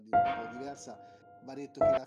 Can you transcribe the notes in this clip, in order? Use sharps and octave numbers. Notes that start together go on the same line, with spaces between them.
F5
E5